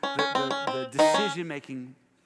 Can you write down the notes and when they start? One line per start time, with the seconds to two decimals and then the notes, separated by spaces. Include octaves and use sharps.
0.03 C#4
0.19 C#4
0.35 C4
0.51 C#4
0.67 C4
0.99 D#3 D#4
1.14 C#4